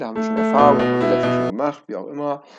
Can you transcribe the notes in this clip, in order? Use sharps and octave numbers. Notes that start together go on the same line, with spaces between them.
A3
A3
B2
B2
E4
B2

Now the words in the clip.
Da haben wir schon Erfahrung, das haben wir letztens schon gemacht, wie auch immer.